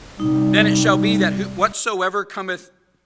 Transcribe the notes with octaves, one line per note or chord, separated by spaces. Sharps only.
C3 G3 D#4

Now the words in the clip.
then it shall be that whatsoever cometh